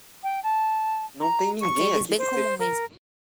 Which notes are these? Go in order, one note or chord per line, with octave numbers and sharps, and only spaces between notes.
G5
A5
A#5
C#6
C5
A#4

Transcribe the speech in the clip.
Não tem ninguém Aqueles aqui bem comum seja, mesmo.